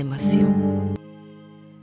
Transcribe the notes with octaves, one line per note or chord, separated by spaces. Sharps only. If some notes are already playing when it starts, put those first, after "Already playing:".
G2 D3 G3 G#3